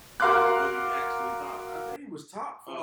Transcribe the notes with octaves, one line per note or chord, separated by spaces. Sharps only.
F#4 A#4 F5 C6 D6 F#6